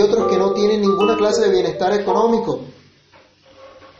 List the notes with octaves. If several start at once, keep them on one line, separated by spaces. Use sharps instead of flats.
F#4 A#4 B4 C#5 G5 D6
G4 D6
D#4 A4 B5 D#6 E7 F#7
G4 G#4 A#4 D5
D5
A#4 F5 A5 A#5